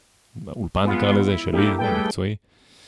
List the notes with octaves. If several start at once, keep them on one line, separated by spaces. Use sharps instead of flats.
G#3 B3 F4
E4
A#3 D4 E4 G4 A4
G3 A3 G#4 A4 B4 G5